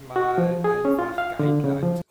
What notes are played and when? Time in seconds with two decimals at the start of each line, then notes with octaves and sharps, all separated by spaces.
0.16 F#4
0.38 F3
0.64 G#4
0.85 C#4
0.99 F4
1.18 F5
1.39 D3
1.64 C#3
1.83 F3